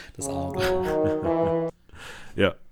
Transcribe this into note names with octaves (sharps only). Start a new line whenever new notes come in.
C#3
F#3
D#3
E3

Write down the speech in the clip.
das A und O. ja.